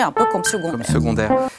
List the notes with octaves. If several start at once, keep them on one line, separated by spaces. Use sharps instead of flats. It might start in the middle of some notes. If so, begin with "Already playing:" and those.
A4
G6
D#2
C4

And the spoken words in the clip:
un peu comme secondaires. Comme secondaires.